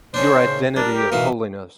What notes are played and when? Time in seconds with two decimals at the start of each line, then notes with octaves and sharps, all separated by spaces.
0.14 D#3 C#4 D4 C5
0.41 C#3
0.77 G3 D4 A#4
0.96 G4
1.12 B2 E3 D#4 F5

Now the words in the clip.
your identity of holiness,